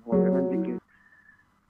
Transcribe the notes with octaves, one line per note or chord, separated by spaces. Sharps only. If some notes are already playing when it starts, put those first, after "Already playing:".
F#3 G#4
F#4
E4